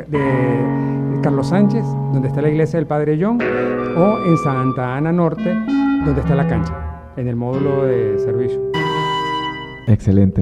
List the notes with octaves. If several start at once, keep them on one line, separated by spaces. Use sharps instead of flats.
C#3 G#3 A#3 B5
G#2 B2 C#5
D6
A3
C#4
C#2
E3
D#2
C3 G3 C4
D#3 B5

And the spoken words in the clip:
de Carlos Sánchez, donde está la iglesia del Padre John, o en Santa Ana Norte, donde está la cancha, en el módulo de servicio. Excelente,